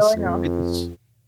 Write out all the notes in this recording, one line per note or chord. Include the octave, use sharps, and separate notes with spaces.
F2